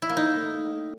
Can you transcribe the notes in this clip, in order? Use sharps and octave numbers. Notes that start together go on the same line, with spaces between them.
E4
A#3
D#4